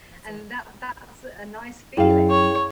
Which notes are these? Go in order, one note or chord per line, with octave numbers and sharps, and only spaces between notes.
F#2 E4 G#4 F5 G5
C#5